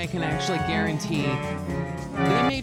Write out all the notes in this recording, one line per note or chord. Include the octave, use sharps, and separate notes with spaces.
C#3 F3 F#4 C#5 F#5
F3 G#3
D3 F#3
C#3 F3
C#3 F3 C#4 G#4 D5 F#5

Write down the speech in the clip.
I can actually guarantee. They may